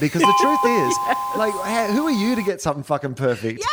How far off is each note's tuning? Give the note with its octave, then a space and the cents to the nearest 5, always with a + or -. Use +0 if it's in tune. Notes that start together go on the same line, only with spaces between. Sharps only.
G#5 -45 C6 -20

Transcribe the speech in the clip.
Because the truth is, like, how, who are you to get something fucking perfect?